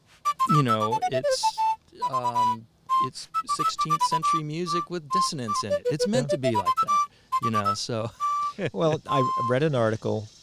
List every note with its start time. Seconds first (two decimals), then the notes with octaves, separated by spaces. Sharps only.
0.25 D6
0.40 C6
0.49 E6
0.55 D6
0.69 E6
0.81 D6
0.91 A5
1.02 F#5
1.13 E5
1.24 D5
1.29 C5
1.43 A5
1.58 A5
2.02 B5
2.13 C6
2.24 B5
2.35 B5
2.90 C6
3.35 E6
3.49 D6
3.59 D6
3.64 E6
3.79 D6
3.90 D6
4.01 B5
4.12 B5
4.23 D6
4.67 D6
5.11 C6
5.48 D6
5.55 C6
5.70 D5
5.85 B4
5.99 B4
6.14 C5
6.29 D5
6.44 E5
6.55 B5
6.66 C6
6.77 E6
6.88 D6
7.32 C6
7.43 D6
7.54 D6
7.65 E6
8.21 D6
9.09 C6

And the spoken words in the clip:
you know, it's um, it's 16th century music with dissonance in it. It's meant Yeah. to be like that, you know. So, well, I read an article,